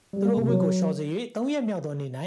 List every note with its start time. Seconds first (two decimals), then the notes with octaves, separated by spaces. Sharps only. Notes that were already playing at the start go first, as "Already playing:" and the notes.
0.13 G3
0.25 A#3
0.37 C3
0.49 F#3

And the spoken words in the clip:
သူတို့အဝတ်ကိုလျှော်စေ၍၃ရက်မြောက်သောနေ့၌